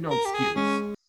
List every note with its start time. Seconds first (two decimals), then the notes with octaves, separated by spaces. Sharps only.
0.11 A#4
0.25 G4
0.34 G#4
0.56 G#3 C#4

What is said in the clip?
no excuse.